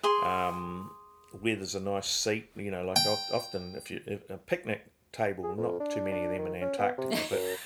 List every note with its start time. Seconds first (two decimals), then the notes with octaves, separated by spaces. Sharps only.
0.03 G#4 C6 D6
2.96 G5
5.43 G#4
5.57 F2
5.80 D4
6.11 D4
6.38 D#3
6.61 C#4
6.78 B3
6.98 C3
7.13 D#4
7.31 F#2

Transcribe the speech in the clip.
um, where there's a nice seat. You know, like often if you if a picnic table, not too many of them in Antarctica, but